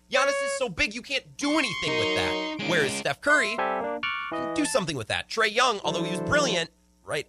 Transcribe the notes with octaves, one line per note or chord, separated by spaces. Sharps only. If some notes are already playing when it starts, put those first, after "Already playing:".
C#5
C6 C#6
F#3 D#4 A#4
A#2 D#3 G#3 C#4 D7
E5 C6
G3 C4 G4 A4 E5 G#5
A#3 D4
C#6 D6 F6 F#6 A6
E3 D#5
A5
E3 F#3 D4 E4 A4 C5